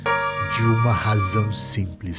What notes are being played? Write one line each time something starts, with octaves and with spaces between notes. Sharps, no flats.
A#4 C#5 D6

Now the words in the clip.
de uma razão simples: